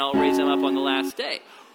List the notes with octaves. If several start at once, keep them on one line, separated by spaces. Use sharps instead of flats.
C#4 F#4 D#5 A5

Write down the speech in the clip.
I'll raise him up on the last day.